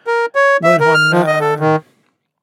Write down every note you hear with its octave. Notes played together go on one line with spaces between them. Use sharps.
A#4
C#5
E5
A#4
F6
F3
D#5
A4
D#3